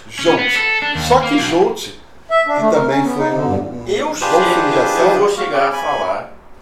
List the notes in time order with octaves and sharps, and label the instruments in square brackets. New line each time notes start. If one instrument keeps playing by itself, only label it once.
[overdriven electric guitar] C#4
B3
A4
D4
D#2
A#3
B1
[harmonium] E5
D4
A3
A#4
C#4
B3
D#4
D3
G2
[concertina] D4 F4 G4 G#4 B4 C5
F#4 F5
C4 D5
G#5 B5